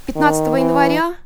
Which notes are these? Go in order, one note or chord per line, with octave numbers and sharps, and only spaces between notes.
D#3
E3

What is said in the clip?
15 января